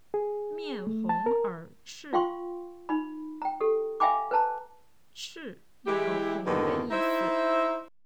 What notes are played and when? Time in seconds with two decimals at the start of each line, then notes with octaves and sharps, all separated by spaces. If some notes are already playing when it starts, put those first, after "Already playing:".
0.14 G#4
0.87 A3
1.09 A5
1.26 A#4
2.13 F4 F5 G5 C6 C#6
2.89 D#4 B5
3.42 G5 A#5
3.61 G4 A4
4.00 E5 F5 G5 G#5 B5 D6
4.31 B4 C5 A5 A#5
5.86 E3 G#3 E4 G4
6.45 E2 G2 B2 D3 D#3 A#3
6.90 D#4 E4 C5 E5